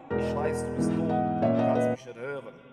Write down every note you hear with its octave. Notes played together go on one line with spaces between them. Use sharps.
E2 B2 G#3 B3 A#4
A#4
G#2 E3 B3
D#5 F#5
A#2 A#3 C#4 C#5 E5
D#5 F#5
B4 D#5